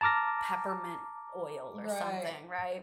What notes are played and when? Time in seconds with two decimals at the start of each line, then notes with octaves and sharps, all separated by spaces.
0.01 A5 A#5 D6 F6 A#6